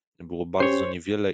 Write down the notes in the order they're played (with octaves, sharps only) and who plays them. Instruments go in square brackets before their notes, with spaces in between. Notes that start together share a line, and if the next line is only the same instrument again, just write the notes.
[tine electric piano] C#4 G4 [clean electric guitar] C5 C#5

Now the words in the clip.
było bardzo niewiele